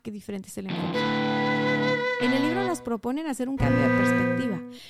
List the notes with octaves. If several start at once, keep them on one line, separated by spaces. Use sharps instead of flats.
D#2 F3
A2 D3 B4
B2
A#2 F3 B3 C5